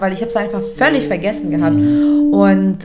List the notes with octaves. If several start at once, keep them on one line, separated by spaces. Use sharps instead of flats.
A#4
D3
D4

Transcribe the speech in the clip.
weil ich habe es einfach völlig vergessen gehabt. Mhm. Und